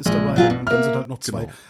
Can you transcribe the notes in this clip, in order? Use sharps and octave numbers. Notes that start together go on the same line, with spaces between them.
A#1 G#3
F#3 F4 G#4
B2
A#3 E5 F6